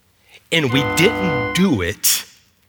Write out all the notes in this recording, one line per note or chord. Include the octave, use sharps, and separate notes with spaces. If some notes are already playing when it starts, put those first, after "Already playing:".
C#2 G2 B3 B4 C6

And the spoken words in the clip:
and we didn't do it.